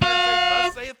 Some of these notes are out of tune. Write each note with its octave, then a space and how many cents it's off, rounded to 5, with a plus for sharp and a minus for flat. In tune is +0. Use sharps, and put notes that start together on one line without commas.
F#4 -45 F5 +0